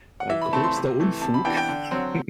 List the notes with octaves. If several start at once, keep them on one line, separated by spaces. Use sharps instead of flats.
F#5
E3 E5
B5
A3 C4 A5
C6
C3
E3 A3
C3 A5
B5
E3 B3 D4 G5
G5
D3
F#3 C4